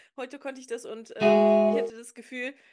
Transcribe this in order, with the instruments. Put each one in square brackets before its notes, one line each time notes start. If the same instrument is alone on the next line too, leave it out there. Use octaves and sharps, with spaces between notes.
[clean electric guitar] G#3 F#4 G#4 [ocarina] E5
[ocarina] A#4